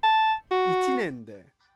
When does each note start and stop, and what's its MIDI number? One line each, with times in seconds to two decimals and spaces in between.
0.03 0.33 81
0.51 0.96 66